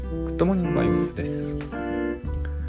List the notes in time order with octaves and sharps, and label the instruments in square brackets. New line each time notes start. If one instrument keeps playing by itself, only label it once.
[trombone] E3
[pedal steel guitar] D3 F3 A#3 D4 F4
[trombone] D3
[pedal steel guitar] A#3 D4 F4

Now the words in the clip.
グッドモーニングバイブスです。